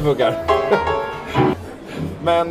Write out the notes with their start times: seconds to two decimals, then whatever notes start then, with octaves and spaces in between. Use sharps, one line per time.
0.21 E4
0.48 G4 G#4 C#5 E5 C6
0.72 A#4
0.87 A4 C#5
1.34 D2 G2 B2 D#3 A3 B5